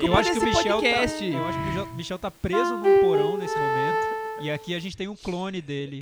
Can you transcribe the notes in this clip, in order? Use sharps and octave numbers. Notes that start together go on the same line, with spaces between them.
A4
A4
G#4
D#4
E4
F4
G4
G#4
A4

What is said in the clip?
culpa Eu acho que o Michel podcast. tá. Eu acho que o Michel, tá preso num porão nesse momento. E aqui a gente tem um clone dele.